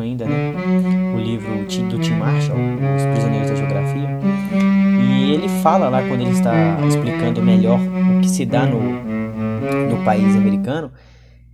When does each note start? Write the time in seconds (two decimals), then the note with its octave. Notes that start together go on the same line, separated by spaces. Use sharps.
0.26 D3
0.54 F#3
0.82 F#3
1.39 G3
1.67 F#3
1.95 E3
2.24 D3
2.53 B2
2.81 C#3
4.23 G3
4.51 G3
5.36 F#3
5.66 G3
5.93 G3
6.23 F#3
6.51 E3
6.79 D3
7.08 E3
7.36 F#3
7.64 F#3
7.93 F#3
8.50 C#3
8.78 B2
9.06 A2
9.35 A2
9.63 C#3
9.92 F#3
10.20 G3